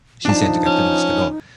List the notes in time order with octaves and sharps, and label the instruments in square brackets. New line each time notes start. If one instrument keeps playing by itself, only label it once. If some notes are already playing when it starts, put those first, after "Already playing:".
[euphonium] F3 [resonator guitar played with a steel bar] D4 A5 [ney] D#4
[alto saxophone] C#4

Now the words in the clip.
審査員とかやってるんですけど